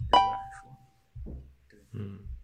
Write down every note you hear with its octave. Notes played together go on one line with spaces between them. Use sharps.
G5 B5